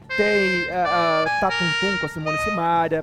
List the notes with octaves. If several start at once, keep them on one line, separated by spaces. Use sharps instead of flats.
C5
D5
G#5
A#4
D#5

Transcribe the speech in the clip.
Tem a, a Tatuntum com a Simone Simaria.